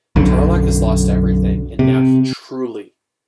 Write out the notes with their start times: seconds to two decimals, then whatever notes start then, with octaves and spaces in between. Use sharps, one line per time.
0.16 B1 F#2 D3
1.79 C3